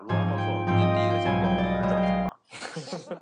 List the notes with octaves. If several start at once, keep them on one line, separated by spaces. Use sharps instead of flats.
G#2 F3 C4 D#4 G#5
G5
G#2 F3 C4 D#4 G5
D#5
F5
G5
B1 B2 G#3 G#5
G5
D5
D#5
B1 B2 G#3 D#5
G5
F5